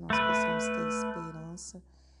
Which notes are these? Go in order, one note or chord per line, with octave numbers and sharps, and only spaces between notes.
A3 B4